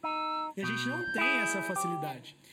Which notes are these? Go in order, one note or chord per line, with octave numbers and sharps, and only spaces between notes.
D#4 E6
B2 G6
E4 G#4
G4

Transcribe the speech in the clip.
E a gente não tem essa facilidade.